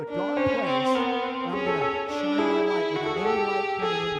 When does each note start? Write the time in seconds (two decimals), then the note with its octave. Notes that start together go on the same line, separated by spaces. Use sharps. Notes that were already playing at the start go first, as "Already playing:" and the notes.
Already playing: A#4
0.09 D4
0.37 C#4 C5
0.66 C4
0.95 B3 A#4
1.23 C4
1.53 C#4 G#4
1.66 A4
1.81 A4
2.10 D4
2.38 E4 G#4
2.67 E4
2.96 F#4
3.06 A4
3.16 G#4
3.25 G4 A4
3.82 G#4 A4